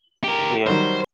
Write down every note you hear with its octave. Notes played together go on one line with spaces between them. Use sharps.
G4 A#4
D#3 F#3 G3 C5